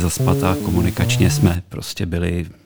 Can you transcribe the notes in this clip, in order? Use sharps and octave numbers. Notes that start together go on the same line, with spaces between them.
C3
C#3
D3
G#2
A2
A#2
B2
D3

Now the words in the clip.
zaspat a komunikačně jsme prostě byli